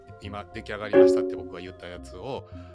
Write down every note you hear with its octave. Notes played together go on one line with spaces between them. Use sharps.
C#4 F#4 G4 C#5